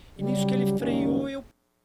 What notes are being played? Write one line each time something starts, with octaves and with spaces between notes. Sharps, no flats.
C#3 F#3 G3
C#2 F#2 D#3 G3 A#3 C#4